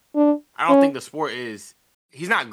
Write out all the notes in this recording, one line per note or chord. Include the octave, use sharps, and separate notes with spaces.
D4
C#4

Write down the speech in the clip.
I don't think the sport is. He's not.